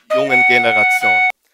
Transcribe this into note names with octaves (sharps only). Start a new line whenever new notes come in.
D#5
F#5
F#5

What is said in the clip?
jungen Generation.